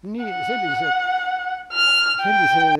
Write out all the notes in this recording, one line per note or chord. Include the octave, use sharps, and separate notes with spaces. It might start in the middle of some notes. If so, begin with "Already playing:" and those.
F#5
F6
G5